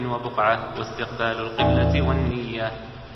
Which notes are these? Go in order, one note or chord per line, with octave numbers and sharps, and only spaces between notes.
D#2 A2 E3 C4 D5 G#5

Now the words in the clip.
وبقعة. واستقبال القبلة والنية.